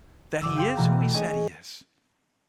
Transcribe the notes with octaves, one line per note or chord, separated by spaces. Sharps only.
F#1 D6 E6
F5 G5 C6
B2 E3 A3 A#5
A3
C#4 G#4 D#5 G#5 C#6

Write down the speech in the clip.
that he is who he said he is.